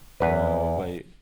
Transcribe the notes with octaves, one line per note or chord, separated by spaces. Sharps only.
E2 B4